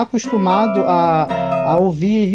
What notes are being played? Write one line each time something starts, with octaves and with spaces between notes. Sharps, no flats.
C4 C#4 B4
E5 D6 F6
C4
C#3 F3 F4 A#4 E5 A#5
E5 D#6